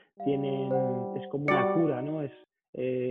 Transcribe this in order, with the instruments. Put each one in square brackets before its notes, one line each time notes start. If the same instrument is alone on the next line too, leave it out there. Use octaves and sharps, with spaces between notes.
[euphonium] G3 [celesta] F5
[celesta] C5 F#5
[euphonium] G3 [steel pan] F#4 D5 [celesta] C#7
[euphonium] D#4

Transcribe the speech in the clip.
tienen, es como una cura, ¿no? Es,